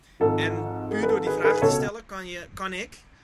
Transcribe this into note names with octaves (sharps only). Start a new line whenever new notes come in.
G#1 G#2 F3 A4
G#4
B4
A4
G#4 B4
G#4 B4
C#2 B2 A4 C#5